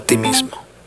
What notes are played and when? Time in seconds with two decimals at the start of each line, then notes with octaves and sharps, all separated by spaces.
0.09 A2
0.25 C4 A5
0.33 G5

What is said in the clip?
ti mismo.